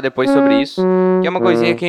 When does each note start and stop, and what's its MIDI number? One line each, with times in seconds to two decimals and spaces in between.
0.25 0.59 61
0.78 1.25 54
1.40 1.70 46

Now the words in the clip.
depois sobre isso, que é uma coisinha que a